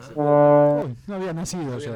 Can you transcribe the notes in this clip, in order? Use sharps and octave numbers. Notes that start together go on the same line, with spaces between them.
D3